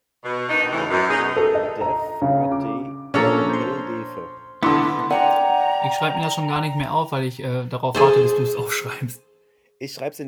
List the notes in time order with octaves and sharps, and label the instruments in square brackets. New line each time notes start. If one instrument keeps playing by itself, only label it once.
[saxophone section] B2
D#3 D4 D#4
E2 A2 E3
F#2
D#4 G#4
[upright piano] A4
D#5
A#5
C#3
D6
[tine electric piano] A#2 F3 A#3 [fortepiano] C#4 C#5 A#5 [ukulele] D4 A4
[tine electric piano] C5 C6
[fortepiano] D3 E4 [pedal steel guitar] B3 C6 [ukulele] D4
[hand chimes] D5 G5 [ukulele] F#5 [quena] A#5
[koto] G#4 A4 C5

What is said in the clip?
H H Def A T Hedefe. Ich schreibe mir das schon gar nicht mehr auf, weil ich äh, darauf warte, bis du es aufschreibst. Ich schreibe es in